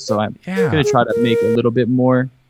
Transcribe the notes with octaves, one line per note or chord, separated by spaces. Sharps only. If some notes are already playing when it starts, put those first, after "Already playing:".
C5
A#4
G#4
A#4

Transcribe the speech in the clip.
So I'm yeah. gonna try to make a little bit more.